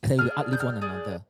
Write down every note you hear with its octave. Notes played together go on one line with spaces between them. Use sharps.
D4 G#4 F6
G6
F6
D4 G#4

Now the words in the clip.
So we uplift one another.